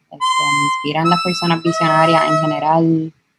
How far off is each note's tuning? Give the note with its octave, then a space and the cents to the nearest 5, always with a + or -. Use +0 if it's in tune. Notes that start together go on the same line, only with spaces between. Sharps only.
C6 -10
E6 +5
E5 -35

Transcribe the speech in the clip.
Este, me inspiran las personas visionarias en general,